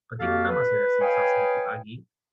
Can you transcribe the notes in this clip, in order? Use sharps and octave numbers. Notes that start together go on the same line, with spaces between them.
F2 A#3 F#4 G4 A4 F5
B4
B4 C#5 D#5 F5 G5 G#5